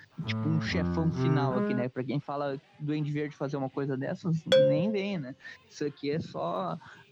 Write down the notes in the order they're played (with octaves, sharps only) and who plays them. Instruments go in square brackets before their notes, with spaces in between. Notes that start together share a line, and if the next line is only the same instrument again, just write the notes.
[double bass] A2
F2
C3
G#3
[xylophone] C5